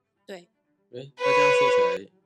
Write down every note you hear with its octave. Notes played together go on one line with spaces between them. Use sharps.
B4 C#5